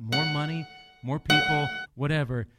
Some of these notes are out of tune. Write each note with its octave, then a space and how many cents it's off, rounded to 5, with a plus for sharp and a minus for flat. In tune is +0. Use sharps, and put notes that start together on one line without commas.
F#5 +10
F#5 +20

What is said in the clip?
more money, more people, whatever.